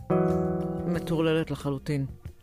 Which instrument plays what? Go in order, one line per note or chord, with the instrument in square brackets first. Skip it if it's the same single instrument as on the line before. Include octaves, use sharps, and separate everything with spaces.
[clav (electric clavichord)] E3 F#3 D#5